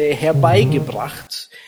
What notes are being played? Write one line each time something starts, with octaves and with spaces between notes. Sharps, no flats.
C#3
B2
A2
C3
D#3